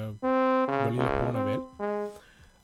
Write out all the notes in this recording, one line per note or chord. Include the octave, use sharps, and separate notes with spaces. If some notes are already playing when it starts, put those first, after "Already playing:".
C4
C#3
C#2
C4
G#3